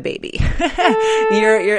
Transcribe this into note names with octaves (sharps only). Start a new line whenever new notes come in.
A4